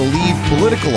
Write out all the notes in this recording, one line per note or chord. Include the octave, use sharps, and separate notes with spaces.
A#5
C2 A5
D#3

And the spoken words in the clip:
to leave political